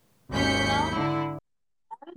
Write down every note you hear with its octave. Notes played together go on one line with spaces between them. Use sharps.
G#1 D#2 C#4 G6 B6 C#7
D3 E4